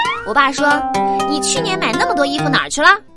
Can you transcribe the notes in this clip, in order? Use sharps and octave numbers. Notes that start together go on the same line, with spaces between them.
A#4
C#4
C4
G3
D#5
E3
F4
D#3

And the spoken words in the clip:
我爸说：“你去年买那么多衣服哪儿去了？”